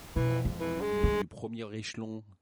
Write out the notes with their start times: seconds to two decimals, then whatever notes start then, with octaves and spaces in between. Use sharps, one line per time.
0.16 B2 E3
0.45 G#3
0.60 E3
0.81 G#3
1.03 D3